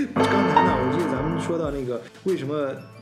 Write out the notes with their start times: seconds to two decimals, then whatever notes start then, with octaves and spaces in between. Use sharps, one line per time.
0.16 G#1 A4
0.57 A#5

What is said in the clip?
刚才呢，我记得咱们说到那个为什么